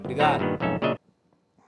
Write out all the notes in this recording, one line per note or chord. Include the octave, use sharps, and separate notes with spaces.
G1
D2 A2 F#3 C4 A4 A#5
G2 A#2 D#3 B3
B1 F2 G#2 C#4 A4 E5
A#2 C#3 F#3 D4 D#5 E5